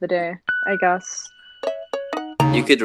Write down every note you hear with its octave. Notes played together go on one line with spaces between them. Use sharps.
F#6
C#5 E5
C#5
D#4 F#5
D#2 C#3 A#5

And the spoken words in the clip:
the day i guess You could